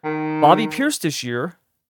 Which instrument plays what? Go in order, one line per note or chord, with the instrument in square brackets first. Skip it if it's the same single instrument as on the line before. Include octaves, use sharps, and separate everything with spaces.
[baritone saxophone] D#3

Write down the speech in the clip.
Bobby Pierce this year